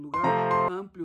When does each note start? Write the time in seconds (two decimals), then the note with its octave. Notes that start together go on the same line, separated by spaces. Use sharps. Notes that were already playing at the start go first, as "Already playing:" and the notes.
0.14 C6
0.23 C3 F3 A3 C4 A#5
0.51 C6